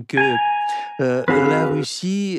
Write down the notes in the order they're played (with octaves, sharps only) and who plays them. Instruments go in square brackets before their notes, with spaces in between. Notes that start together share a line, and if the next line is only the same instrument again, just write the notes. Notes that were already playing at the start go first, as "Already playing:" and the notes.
[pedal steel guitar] G#5 A#5
[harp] C4 F#4 G#4 [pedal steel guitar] B4 F5